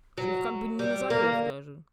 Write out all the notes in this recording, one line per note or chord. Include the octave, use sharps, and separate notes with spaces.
F#3
G3
A#3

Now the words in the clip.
Что их как бы не назовешь даже.